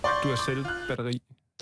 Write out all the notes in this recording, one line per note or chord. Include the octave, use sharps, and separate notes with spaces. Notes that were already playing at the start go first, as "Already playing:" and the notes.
D5 C6 C#6 G6 A6
D6
F4 F#6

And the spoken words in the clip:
Duracell-batteri